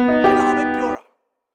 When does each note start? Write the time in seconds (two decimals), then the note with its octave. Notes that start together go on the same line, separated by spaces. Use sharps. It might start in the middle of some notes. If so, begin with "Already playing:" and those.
Already playing: B3
0.08 D#4
0.24 G4